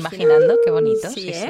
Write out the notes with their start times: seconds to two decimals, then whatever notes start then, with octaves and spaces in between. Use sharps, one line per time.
0.22 A#4
0.41 C5
0.46 A#4
0.69 A4